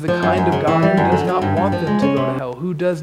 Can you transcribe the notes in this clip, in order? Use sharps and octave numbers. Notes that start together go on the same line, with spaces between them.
F3
F#2
F#2
C#3
E3
G3
F#2
D3
F#3
G2
G2
F3
G#3
C#4
C3